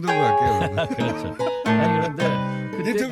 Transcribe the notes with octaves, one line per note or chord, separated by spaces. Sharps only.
G#4 C#5 G5
D#2 D#4 A4
B4 G#5 A#5
A2 A3 D4 E4 A#4 A5
C3 G3 D#4 B4
A4